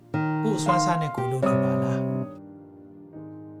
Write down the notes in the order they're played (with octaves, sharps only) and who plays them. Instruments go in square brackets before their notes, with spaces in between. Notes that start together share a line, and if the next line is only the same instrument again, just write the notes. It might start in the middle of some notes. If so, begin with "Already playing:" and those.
[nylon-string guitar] D#3
[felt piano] F5 C6
[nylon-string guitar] G4
[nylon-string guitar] C3 G3 [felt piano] C#5 D#6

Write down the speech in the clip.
ကို့အစွမ်းစားနဲ့ကိုလှုပ်လှုပ်ပါလား